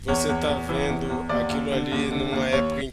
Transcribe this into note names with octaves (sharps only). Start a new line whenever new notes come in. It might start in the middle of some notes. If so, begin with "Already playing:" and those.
E2 C#5
E2
E2
E3
E2
E2
D#2 D5
D#2
D3
D#2
D3
D#2
D#2 C#5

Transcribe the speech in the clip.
você está vendo aquilo ali numa época em